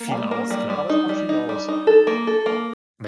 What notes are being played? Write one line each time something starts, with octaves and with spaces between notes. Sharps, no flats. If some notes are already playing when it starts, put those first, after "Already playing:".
Already playing: A#3
G3
A#3
G3
G3
D#4
G3
D#4
G3
D#4
A4
A#3
A4
A#3